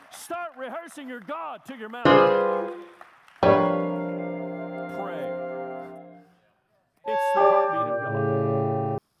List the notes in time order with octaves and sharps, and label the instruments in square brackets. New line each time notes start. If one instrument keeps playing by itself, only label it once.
[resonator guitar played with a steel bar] G3 F4 G#4 B4 C5
[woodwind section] C3 F5 [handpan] F3 D4 A#4 [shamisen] G3 [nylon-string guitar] B4 C#5
[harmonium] C#5 A5
[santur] G4 D5
[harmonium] A#2
A2 C#3